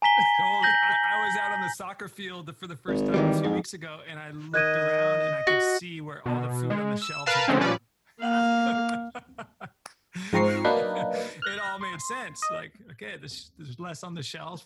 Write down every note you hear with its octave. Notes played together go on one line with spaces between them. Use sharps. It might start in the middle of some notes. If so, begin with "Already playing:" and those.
G#5 A#5 B6 G7
G6 A#6 F#7
G#1
D#3 E3 G3
F2 G#2
D#3 D#5 F#6 G#6 D#7
F#4
B2
G#3
E6
A#4 B4 F5 A5
D3 F3 G#3 A3 C4 C#4
F3 G3 C#4 B4 D5
A#3 F5
G#2 F3 C4 A#5 C#6 C7
F#3 A#3 D4 D#4 B4
F6 F#6 A#6
C6
D#5